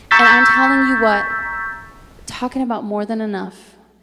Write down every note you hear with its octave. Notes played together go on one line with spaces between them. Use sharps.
A#5 C#6 E6 G6 A6 B6